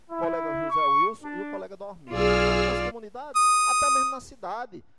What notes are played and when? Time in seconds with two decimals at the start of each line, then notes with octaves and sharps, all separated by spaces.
0.11 E4
0.70 C#6
1.22 D4
2.11 B1 F4 G#4 D5 E6 F6
3.36 D#6